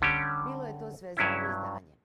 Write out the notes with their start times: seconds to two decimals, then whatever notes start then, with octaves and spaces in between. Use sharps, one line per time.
0.02 D3 G3 C#4 G4
1.17 G2 F#3 C#4 E4